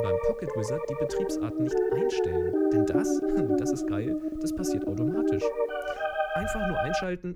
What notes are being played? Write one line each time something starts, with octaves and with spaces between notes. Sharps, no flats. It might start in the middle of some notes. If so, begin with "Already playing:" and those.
Already playing: A#4 D5
A4 C5
A#4 D5
A#4 D5
G4 A#4
D#4
D#4
G4
F#4 A4
G4 A#4
F#4 A4
D#4 G4
D4 F#4
D#4 G4
D4 F#4
D#4
D#4
D#4
D4 F#4
D#4
F#4
D#4 G4
A#4 D5
D5 F#5
D#5 G5